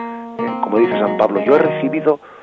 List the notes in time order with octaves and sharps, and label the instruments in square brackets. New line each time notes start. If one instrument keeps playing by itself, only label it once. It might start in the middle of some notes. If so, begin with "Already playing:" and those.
Already playing: [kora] A#3
A#3
C4
A#3
F#3
G#3
F#3
G#3
G#3
F#3
D#3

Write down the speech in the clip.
Eh, como dice San Pablo, yo he recibido